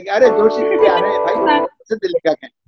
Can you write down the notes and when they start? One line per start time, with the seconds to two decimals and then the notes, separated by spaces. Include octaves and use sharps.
0.24 A3 D4 F#4 A4
0.79 D4 G4 B4
1.34 A3 C4 E4 B4